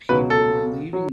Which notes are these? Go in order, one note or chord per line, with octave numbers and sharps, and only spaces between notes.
C#2 B2 F#3 B4
A4
F#3